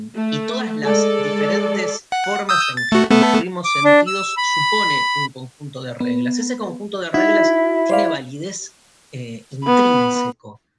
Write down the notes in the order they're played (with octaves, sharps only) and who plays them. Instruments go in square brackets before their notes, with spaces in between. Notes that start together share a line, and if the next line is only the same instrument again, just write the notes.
[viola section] A3
G#3 A4 D5
[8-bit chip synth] F#5
D#6 E6 G6
A6
A3 F#4
A3 B3 A4
[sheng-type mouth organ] D6
D4
E6
B5
[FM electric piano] B3
[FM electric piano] D#4 F#4 [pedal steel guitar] E4
[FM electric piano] C5 D5 F5
[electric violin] B3 B5